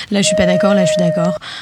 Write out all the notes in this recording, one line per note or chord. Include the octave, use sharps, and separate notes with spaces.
D#5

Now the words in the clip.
je suis pas d'accord, là, je suis d'accord.